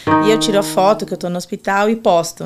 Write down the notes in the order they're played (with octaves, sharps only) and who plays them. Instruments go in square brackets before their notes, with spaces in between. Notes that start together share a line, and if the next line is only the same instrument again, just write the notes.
[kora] D#3 D#4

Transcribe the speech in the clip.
e eu tiro a foto que eu tô no hospital e posto.